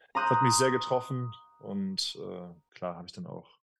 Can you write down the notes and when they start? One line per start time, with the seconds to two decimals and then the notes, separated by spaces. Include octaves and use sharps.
0.15 A#5 C6 D#6 F#6 G6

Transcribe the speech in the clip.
es hat mich sehr getroffen. Und äh, klar habe ich dann auch